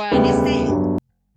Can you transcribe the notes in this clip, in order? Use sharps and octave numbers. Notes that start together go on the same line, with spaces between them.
E1 D2 C#3 G3 B3
G1 G2 F#3